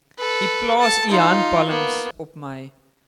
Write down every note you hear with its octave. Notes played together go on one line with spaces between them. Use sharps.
A4 B4
A4 A5
D#4 F4
A#3 B3